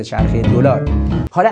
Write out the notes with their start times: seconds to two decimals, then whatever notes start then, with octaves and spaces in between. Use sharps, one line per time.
0.18 A1 E2 G#2
0.47 G#2 C3 F#3 G#3
0.69 D3
0.86 C#2 G#2
1.10 B1 E2 A#2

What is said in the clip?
چرخه دلار. حالا